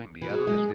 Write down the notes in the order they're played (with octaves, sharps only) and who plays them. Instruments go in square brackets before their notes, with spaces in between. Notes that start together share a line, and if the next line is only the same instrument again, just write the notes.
[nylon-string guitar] E3
[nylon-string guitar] F#3 [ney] G#4
[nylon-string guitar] G#3